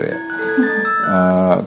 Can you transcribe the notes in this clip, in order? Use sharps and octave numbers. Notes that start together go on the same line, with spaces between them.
E4 G#6
F#6
A4
G#6
A6
A3 G#6
E6
A3
F#6